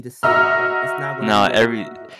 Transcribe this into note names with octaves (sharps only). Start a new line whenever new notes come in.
F#4 D#5 E5 A#5 E6 F6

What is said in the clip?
the same, bro. It's not gonna. No, be like every- it was